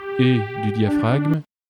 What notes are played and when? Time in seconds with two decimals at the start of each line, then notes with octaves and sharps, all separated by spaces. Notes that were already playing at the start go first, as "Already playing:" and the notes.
Already playing: G4
0.86 D4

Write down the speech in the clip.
et du diaphragme